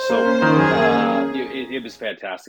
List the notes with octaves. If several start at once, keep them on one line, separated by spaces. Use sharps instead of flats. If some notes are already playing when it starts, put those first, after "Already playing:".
Already playing: C5
A#3
C#4
D#3
F#2 G#4
A#3
C#4